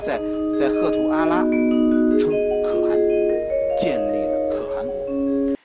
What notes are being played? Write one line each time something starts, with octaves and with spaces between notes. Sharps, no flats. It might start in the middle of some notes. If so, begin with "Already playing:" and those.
Already playing: G#4 D#5
D#4
D#4
G#4
D#5
D#4
F#4
B3
B3
D#4
F#4
G#4
D#5
F#5
F4
G#4
D#5
A#4
C#5
F5
D#4
A#4
C#5
G#4
C#5
F#5
C#4
G#4